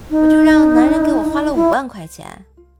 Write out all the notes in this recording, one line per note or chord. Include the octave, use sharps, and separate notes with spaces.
D#4
E4